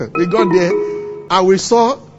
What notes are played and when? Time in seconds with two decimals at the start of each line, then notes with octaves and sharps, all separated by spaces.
0.15 A#4
0.38 F4
0.51 E4
0.70 G#4